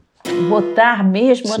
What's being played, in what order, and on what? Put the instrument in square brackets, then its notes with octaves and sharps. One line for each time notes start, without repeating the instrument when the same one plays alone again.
[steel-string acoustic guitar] E3 E4 F4 B4 D#5 E5